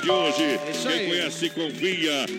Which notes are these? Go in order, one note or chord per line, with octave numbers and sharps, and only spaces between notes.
D5 F#5 C6